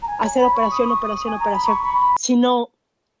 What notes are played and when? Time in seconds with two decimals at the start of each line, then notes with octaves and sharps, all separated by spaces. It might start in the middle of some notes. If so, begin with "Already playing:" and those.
0.02 A#5
0.07 G#5
0.23 C#5
0.38 B5
0.55 C#6
0.71 D#6
0.82 D#6
0.87 C#6
1.03 D#6
1.26 G#5
1.39 A#5
1.52 B5
1.66 C#6
1.82 B5
1.98 B5